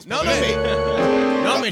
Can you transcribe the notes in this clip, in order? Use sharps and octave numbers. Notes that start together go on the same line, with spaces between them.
D2 A#2 A3 C#5 F#6 C#7
C4 D4 G4 G#4 C5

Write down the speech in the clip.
c'est Non, pas non, vrai. mais. non, mais